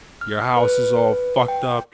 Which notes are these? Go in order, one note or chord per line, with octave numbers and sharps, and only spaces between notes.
F6
B4
G5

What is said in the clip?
your house is all fucked up.